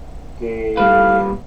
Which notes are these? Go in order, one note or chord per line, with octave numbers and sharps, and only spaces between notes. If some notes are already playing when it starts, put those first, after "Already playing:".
A#2 G3 B4 F5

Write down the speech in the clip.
que,